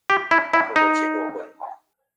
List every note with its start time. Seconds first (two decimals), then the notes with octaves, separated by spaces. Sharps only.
0.10 G4
0.31 E4
0.53 E4
0.76 D#4